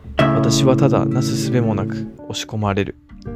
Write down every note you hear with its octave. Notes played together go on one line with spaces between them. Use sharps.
A2 C#3 E5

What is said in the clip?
私はただなすすべもなく押し込まれる。